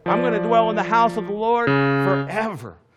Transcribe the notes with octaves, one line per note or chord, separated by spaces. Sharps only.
F3 D5
C#3